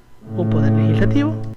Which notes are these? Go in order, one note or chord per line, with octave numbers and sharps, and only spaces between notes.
A2 C#3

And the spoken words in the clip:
un poder legislativo